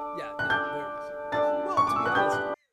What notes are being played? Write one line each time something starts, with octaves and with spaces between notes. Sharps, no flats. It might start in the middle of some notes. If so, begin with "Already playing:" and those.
Already playing: D4 A4 D5
F#6
D4 A4 D5 G6
D4 A4 D5 A6
C#6
D6
E6
F#6
B3 D4 G4 D5 G6
F#6